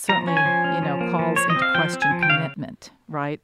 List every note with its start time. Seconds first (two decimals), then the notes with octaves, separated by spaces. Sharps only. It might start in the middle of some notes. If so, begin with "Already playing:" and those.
0.09 F3 A#5
0.27 C#4
0.37 G#5
0.45 F3
0.64 C#4
0.83 F3
1.01 A#3
1.19 F3
1.36 F3 C#5
1.50 D#5
1.56 C4
1.62 F5
1.75 F3 G5
1.93 C4
2.02 G#5
2.11 F3
2.23 G5
2.30 C#3 F5